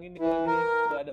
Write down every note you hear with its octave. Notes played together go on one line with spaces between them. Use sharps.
E3
A#4